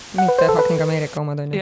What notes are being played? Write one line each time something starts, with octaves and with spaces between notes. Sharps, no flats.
F#5
B4
C5
A4
B4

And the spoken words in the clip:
mitte fucking Ameerika omad on ju?